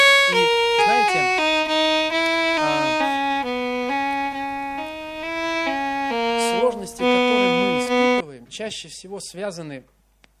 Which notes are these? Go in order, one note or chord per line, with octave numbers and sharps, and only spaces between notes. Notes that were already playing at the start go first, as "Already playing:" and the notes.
Already playing: C#5
A#4
G#4
F#4
D#4
D#4
E4
D#4
C#4
B3
C#4
C#4
D#4
E4
C#4
A#3
B3
B3